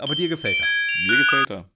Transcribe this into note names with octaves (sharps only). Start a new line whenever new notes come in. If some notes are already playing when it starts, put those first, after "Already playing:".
G7
D7
G#6
F7
F#6
D#6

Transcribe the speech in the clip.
Aber dir gefällt er. Mir gefällt er.